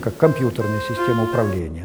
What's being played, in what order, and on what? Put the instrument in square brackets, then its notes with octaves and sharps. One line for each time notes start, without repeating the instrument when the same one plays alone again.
[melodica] C5
C5
[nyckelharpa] F4
[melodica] C5
C#5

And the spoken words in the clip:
как компьютерная система управления,